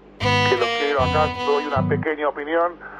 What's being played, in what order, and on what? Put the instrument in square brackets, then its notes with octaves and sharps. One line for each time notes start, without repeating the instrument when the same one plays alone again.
[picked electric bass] G#1 G#2 D#3 [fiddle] B3
[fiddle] A#3
[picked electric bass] G1 F2 C#3 [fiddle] B3
[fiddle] B3
[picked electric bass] G#2 D#3 F#3 B3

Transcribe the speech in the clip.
que lo quiero acá, doy una pequeña opinión,